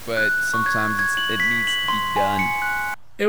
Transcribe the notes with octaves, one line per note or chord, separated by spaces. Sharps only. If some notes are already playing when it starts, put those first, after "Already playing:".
F#6
C#6
G#6
G#6
F#7
B6
F#7
C6
G#5
C#7
F#6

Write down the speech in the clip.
but sometimes it's, it needs to be done. It